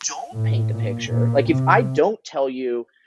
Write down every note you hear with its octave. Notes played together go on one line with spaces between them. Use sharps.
A2
A#2
A#2
C3